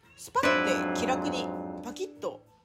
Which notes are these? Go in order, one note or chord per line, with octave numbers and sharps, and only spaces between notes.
F2 G#2 F#3 D4 E4 B4 C5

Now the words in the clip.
うスパッて気楽にパキッと